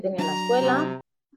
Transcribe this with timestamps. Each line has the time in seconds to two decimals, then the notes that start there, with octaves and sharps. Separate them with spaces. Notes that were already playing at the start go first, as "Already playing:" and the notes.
0.18 F#3 D4 A#5
0.60 C3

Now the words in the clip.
tenía la escuela